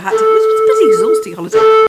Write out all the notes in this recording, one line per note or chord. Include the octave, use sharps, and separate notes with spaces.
A4
A4